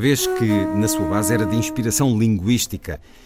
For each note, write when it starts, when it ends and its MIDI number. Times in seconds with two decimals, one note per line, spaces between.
0.19 0.46 66
0.48 2.03 63